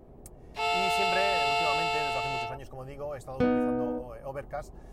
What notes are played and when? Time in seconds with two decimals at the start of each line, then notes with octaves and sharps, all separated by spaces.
0.57 A4 F5
3.40 B3 D#4